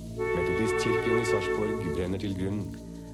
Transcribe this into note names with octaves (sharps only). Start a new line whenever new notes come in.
F#4 A4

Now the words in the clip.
Metodistkirken i Sarpsborg brenner til grunnen.